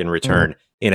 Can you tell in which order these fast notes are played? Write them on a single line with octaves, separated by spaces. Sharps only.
C3 E2 G#2